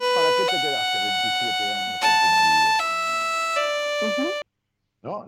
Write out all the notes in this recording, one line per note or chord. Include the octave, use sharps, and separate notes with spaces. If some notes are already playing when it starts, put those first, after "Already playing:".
Already playing: B4
F#5
A5
E5
D5